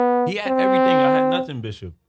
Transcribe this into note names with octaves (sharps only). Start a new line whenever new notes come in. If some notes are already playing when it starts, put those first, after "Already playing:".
Already playing: B3
C4